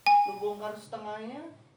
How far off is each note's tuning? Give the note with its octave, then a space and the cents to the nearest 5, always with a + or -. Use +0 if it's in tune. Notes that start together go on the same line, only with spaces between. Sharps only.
G#5 -20